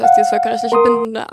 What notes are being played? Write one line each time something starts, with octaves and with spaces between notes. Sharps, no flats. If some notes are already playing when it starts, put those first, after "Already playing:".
F5 F#5
A#4 C6 D#6